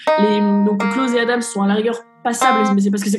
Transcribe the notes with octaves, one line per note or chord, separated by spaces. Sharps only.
D#4
A#3
C4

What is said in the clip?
Les, donc, Close et Adams sont à la rigueur passable, mais c'est parce que c'est